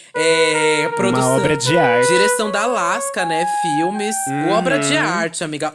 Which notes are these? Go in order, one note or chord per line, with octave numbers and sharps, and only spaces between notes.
B4
A#4
A#4
B4
C#5
G#5
G5
E5